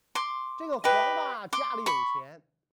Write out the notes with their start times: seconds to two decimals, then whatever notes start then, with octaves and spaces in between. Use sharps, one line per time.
0.15 C6 D6
0.84 G4 B4 D#5
1.53 C6 D6
1.86 B5 C#6